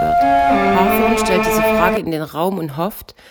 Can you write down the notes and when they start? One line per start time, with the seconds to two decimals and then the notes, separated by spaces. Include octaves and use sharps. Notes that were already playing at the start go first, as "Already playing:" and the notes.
Already playing: F5
0.19 C#4
0.53 G3
0.88 A3
1.57 E5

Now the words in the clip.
wird. Hawthorne stellt diese Frage in den Raum und hofft,